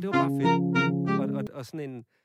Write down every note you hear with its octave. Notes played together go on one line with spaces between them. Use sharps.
C#3 F4
F3 A#4
C#3 A#4
G#3 G4